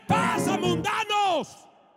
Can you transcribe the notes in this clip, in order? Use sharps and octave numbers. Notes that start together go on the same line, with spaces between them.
A2 F#3 C#4 F5 F#5
A#3 F5 F#5 B5
C3 F3 C#4 F4 G#4
G#3 A3 D4 D#4
E2 A#2 A#3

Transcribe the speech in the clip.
pasa, mundanos?